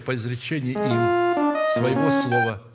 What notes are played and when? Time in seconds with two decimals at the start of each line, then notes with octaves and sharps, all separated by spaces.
0.75 G#3
0.91 F4
1.37 D4
1.55 D#5
1.76 A#2
1.96 C#4
2.32 G5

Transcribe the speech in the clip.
по изречении им своего слова